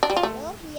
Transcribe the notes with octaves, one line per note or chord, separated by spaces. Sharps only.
D4
G3
F4
A3